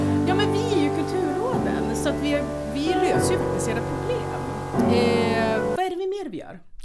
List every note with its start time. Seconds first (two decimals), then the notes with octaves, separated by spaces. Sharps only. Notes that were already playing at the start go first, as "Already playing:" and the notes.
Already playing: G1 G2 D3 A4
0.26 A4
0.32 G4
0.73 G4
1.12 F#4
1.53 D2 D3 F#3 A3 G4
1.79 A4
2.06 E5
2.33 D5
2.87 F#4
2.96 G4
3.05 A4
3.14 F#1 F#2 E3 B4
4.74 G1 G2 F#3 A3 G4
5.14 A4
5.55 B4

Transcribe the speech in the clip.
Ja men vi är ju Kulturråden så att vi, vi löser ju faktiskt era problem. Eh, vad är det vi mer vi gör?